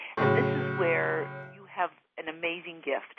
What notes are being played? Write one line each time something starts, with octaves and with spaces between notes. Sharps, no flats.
A2 C#3 F#3